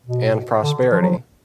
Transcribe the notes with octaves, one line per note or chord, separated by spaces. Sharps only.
B2
D3
F3
F#3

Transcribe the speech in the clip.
and prosperity